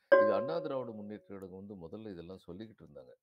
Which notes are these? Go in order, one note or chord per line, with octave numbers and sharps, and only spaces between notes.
F#4 C#5